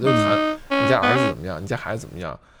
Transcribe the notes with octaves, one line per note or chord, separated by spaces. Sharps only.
D#4
C#4
B3
C#4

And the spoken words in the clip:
就谈你家儿子怎么样，你家孩子怎么样，